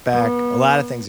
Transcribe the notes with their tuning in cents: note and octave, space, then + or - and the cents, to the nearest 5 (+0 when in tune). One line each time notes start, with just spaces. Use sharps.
B3 -30